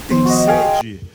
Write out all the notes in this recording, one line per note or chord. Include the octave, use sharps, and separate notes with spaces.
D#3 F3 B3 C5
F#4 D#5
G#4 F5 G5